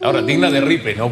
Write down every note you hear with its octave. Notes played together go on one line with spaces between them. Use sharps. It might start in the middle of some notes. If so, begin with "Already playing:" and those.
Already playing: F#4
E4
C#4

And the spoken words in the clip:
Ahora, digna de Ripley, ¿no?